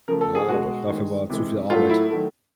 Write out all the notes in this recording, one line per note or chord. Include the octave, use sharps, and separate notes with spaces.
C#3 F3 A3 A#4
A4
G#4
B2 G#3 F#4
D#3 G#3
C3 E3 G#3
A2 F#3 A3 F4
E4
D#3 F#3 A3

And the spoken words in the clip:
Ah, doch. Dafür war zu viel Arbeit.